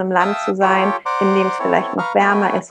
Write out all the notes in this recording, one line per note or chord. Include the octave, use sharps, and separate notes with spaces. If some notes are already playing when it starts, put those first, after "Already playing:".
E5 F5 G5 A5 D#6 E6
F4 G4 A4 C#5 G5
C5 D5 F#5 A#5 C6 D6
B3 C4 E4 A4 C#5
B4 F5 A#5 C#6 F6
A3 B3 F#4 B4 G5 G#5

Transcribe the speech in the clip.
einem Land zu sein, in dem es vielleicht noch wärmer ist